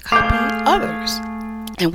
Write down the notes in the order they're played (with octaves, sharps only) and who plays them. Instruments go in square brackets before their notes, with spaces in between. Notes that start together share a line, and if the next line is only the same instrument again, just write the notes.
[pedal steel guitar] A3 G#4 F5 [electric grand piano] D6 G6